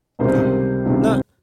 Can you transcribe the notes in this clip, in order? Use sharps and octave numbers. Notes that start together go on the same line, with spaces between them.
C#2 C3 D#3 G3 A#4 C5
C#2 C3 D#3 G3